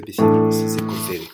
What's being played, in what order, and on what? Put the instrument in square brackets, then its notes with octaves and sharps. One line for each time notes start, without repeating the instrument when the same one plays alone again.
[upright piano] A2 E3 A3 D4 A4